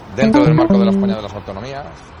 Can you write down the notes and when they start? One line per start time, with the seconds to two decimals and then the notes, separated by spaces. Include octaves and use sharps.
0.22 A3
0.34 D4
0.46 D#3
0.58 E4
0.70 G3